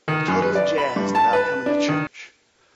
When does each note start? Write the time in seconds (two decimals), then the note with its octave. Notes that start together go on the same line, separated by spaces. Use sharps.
0.08 D#3
0.28 F#2
0.42 B4
0.55 D5
0.78 B5
0.96 G2
1.15 A5
1.33 B4
1.66 D4
1.88 D#3